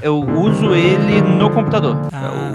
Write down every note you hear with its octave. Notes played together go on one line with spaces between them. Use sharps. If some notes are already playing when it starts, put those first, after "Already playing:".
C3
A#2 D3
C3 D#3
D3 F3
F3 G#3
D#3 G3
D3 F3
A#2 D3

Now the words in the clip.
Eu uso ele no computador. Ah.